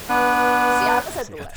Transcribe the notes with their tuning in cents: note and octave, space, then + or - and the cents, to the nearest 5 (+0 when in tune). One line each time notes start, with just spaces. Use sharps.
B3 -15 D4 +0 B4 +0